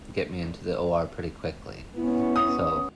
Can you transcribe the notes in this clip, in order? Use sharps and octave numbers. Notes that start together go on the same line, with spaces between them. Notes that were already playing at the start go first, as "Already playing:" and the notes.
B3 C#4 E4
D#6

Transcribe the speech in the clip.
get me into the OR pretty quickly. So